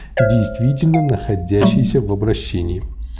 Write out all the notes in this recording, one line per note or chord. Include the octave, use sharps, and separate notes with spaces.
C5 C#5 E5 F6
F5
A#2 F#3 G3 A3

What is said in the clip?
действительно находящейся в обращении.